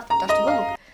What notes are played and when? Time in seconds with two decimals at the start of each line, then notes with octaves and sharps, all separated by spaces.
0.10 A#5
0.29 D#5
0.47 F5